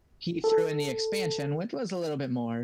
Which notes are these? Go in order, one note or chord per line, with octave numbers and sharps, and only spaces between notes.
A4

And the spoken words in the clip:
He threw in the expansion, which was a little bit more.